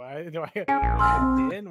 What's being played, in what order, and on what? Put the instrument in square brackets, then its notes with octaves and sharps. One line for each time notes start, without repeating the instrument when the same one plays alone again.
[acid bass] C#4 [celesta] G#4 G#5
[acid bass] A#1
[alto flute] G#5 [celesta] C6 E6 F6
[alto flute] C4